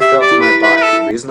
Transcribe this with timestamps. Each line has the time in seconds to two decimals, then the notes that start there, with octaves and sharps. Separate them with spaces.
0.01 G4 E5
0.22 D5
0.31 E4
0.41 B4
0.62 B4 E5
0.77 B4
0.82 A4
0.93 E4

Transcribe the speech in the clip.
felt in my body, the reason